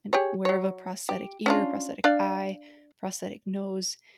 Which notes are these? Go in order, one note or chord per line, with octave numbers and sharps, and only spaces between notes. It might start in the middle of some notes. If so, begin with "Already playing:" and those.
G4 G#4 C#5
F#3 C#5
G4
C#4 D4 F4
D4 D5 F5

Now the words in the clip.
And wear of a prosthetic ear, prosthetic eye, prosthetic nose